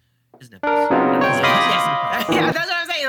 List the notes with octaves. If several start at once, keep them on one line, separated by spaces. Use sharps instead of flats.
D4 A#4
C#3 F#3 B3 C4 D#4 F4
C#5 G5
D#5 F5 B5 C6 D6 D#6
A#2 D#3 E3